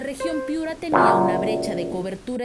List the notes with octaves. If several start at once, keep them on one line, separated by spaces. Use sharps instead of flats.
C5
C#2 F#2 A#2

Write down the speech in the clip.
región Piura tenía una brecha de cobertura